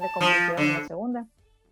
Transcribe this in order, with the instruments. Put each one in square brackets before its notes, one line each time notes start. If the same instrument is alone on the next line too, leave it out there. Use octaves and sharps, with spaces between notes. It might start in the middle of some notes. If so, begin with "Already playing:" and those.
Already playing: [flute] A5
[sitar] F3
D3